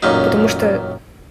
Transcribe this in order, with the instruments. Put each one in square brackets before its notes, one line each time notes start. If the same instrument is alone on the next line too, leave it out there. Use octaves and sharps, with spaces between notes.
[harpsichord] A1 F#2 A#2 D#4